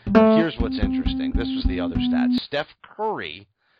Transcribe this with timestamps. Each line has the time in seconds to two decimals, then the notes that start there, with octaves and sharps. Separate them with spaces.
0.07 G3
0.15 A3
0.60 C4
0.82 C4
1.06 C4
1.34 C4
1.65 C4
1.95 B3